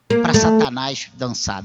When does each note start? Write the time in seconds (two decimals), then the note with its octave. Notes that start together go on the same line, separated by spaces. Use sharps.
0.10 A#3
0.34 A3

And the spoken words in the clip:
para Satanás dançar.